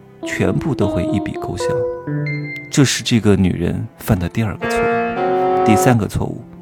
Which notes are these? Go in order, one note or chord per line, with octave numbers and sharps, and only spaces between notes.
E4
D#4
F4
F4
B4
D3
C7
F3 A3 A#3
C#3 F#3 C4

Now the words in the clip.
全部都会一笔勾销。这是这个女人犯的第二个错误。第三个错误